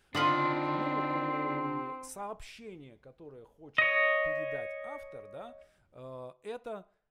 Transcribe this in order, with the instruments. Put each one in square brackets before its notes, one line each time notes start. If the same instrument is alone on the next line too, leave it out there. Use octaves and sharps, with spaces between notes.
[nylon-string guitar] D3 [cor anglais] C4 [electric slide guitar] D4 D#4 [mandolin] F4 B5 D#6
[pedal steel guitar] C#5 D#5